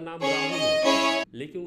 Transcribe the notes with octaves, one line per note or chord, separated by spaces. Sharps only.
C#4 G#4 C#5
D#5
C#4 E4 G#4 C#5